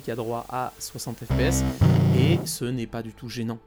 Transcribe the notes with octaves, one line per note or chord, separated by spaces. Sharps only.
C2
G2 C3 D#3 F#3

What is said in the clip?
qui a droit à 60 fps. Et ce n'est pas du tout gênant.